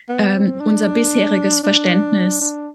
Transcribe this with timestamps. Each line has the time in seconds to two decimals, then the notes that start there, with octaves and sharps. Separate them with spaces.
0.09 B3
0.34 C4
0.60 D4
1.63 D4
2.41 D4